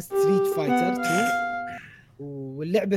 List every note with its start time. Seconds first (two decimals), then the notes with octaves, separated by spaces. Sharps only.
0.12 G4
0.67 B3 F#5
0.99 F5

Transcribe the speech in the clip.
ستريت فايتر 2 واللعبة